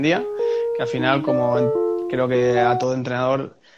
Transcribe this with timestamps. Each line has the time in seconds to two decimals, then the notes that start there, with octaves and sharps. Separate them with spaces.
0.16 G#4
0.39 A#4
0.98 D#4
1.27 D5
1.55 A4
1.75 F4
2.35 F#4
2.57 F#5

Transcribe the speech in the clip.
día que al final, como creo que a todo entrenador,